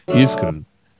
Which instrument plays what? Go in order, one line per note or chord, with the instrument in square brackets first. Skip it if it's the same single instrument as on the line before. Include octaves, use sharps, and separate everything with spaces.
[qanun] F#3 A3 D4